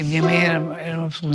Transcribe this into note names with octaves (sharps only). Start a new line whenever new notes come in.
F4 F#4 C5 E5